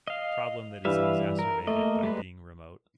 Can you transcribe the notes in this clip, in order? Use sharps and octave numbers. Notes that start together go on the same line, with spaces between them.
D#5 F5
G2 E3 G3 B4 E5 F5
A#4
A3 A#3 D#5
G3 G#3 B4